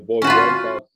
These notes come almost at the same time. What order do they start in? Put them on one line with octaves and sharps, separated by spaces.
C#4 F#4 B4 F4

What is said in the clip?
ball well, but